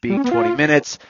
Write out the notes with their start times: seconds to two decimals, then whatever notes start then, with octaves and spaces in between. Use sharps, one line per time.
0.10 G3
0.17 C#4
0.24 B3
0.31 F4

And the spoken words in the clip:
being 20 minutes,